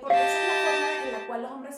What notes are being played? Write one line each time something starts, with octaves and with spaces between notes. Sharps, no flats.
G4 D#5 F5 A5